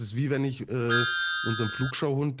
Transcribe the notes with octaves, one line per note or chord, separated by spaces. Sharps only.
D#6 F6 G6 G#6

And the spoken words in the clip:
ist wie wenn ich äh, unserem Flugschauhund,